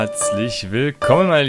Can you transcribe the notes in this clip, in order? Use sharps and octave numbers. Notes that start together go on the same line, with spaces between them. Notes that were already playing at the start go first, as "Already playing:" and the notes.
Already playing: D5
D5
D5